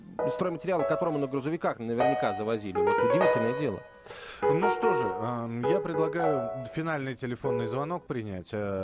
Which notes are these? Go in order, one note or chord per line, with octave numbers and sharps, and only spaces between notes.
B4 D#5
C#5 E5
D#5 F#5
G#4
A#4
B4
C#5
B4 D#5
G#4 B4
F#4 A#4
F#4 A#4
G#4 B4
G#4 B4
F#5
C#5 E5
G#4 B4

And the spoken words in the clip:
стройматериалы которому на грузовиках наверняка завозили. Вот удивительное дело. Ну что же, э, я предлагаю финальный телефонный звонок принять.